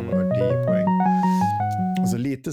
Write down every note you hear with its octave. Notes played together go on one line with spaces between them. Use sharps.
F#3 C#5
B2 D#5
B4
B2 C#5
F#3 D#5
F#3 A#5
F#5
F#3 G#5
F#3 A#5
G#2 G#5
G#2 F#5
F#3
F#3